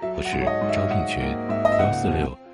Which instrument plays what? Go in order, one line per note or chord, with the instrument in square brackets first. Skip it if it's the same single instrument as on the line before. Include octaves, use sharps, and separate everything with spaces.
[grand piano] F#3 E5
F#5
G#2
C#5
D#5
G#2
E5
G#2 F#5
A#3
G#2 E5
D#5
E5
C#2 F#5
B2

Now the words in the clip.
或是招聘群，幺四六